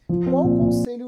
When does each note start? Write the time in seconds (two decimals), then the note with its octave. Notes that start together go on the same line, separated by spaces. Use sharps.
0.09 F3
0.26 C4
0.44 A#2
0.61 A#2